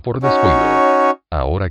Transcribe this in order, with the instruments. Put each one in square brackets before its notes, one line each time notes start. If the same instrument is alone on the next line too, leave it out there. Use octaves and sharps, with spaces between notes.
[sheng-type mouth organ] C#4 D#4 F#4 C#5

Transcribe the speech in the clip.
por descuido. Ahora